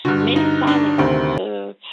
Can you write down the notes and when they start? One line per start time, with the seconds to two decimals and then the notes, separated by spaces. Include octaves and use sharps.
0.05 G2 D3 F#4
0.36 D#4
0.67 D4
0.98 D2 C3 D#3 C4